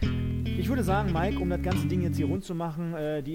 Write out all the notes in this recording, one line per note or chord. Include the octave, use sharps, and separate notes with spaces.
E2 B2 G#3
A3
C#2 C#3
G#3
A3
B3
C#4
F#2 C#3 D4
C#4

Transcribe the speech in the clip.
Ich würde sagen, Mike, um das ganze Ding jetzt hier rund zu machen, äh, die